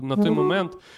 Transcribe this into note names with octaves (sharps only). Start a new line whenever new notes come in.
G#3
A3
F#4